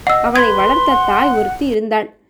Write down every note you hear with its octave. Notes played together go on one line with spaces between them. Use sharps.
D#5 F#5 E6
B4 C6 G#6
F#5